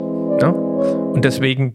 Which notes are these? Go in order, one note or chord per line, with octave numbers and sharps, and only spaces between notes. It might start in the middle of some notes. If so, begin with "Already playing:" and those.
Already playing: E3 G#3 C4
D5
C#5